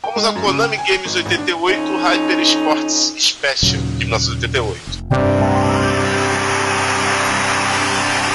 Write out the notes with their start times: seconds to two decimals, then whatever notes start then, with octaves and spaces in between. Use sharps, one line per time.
0.04 G5
0.16 G#3
0.35 F#2
0.47 C#3
0.63 G5
0.78 G#5
1.05 G#1
1.26 A1
1.38 D4
1.69 F2 C#4 D#4
3.63 D#2 A#2 C#3 F#3
4.87 F1
5.39 C2 A2